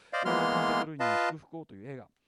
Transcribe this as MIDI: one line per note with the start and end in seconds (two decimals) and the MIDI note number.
0.13 0.23 72
0.13 0.23 74
0.13 0.23 75
0.13 0.23 77
0.25 0.82 52
0.25 0.82 56
0.25 0.82 58
0.25 0.82 59
0.25 0.82 84
0.25 0.82 89
1.00 1.29 65
1.00 1.29 71
1.00 1.29 75
1.00 1.29 77
1.00 1.29 81